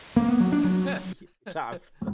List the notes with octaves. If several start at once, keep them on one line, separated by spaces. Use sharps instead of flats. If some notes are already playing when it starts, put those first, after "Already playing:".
A#3
B3
F#3
D4
F#3